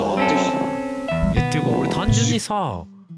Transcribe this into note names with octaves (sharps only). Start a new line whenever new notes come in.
C4 C#4 A4
E2 E5
A#1 G3
B2 D#3 B3
A2 C3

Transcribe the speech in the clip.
だってあえ、っていうか俺単純にさ、